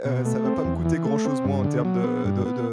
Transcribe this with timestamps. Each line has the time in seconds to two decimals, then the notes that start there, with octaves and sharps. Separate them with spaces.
0.05 B2
0.25 A3
0.46 C4
0.64 E2
0.85 E3
1.05 A3
1.25 C4
1.45 G2
1.64 D3
1.85 F#3
2.04 B3
2.25 G2
2.45 B3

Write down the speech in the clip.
Euh, ça va pas me coûter grand chose moi en termes de,